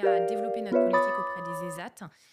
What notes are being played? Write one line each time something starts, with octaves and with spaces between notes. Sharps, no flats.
G4 A#4 D5 F5
B3 F4 B4 C#5 E5
C#5 B5 D6 D#6 A6